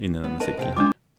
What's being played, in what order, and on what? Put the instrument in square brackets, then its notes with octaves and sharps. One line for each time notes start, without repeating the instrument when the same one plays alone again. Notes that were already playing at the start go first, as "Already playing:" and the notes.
[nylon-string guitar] B3
[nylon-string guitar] A#4 B4 D#5 [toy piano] A5
[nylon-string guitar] C3 F5 G5
[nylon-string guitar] G#3 F4 [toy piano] D4 D6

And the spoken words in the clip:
Inni denne sirkelen her.